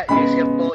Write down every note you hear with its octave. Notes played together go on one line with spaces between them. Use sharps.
C#3 G#3 B3 B5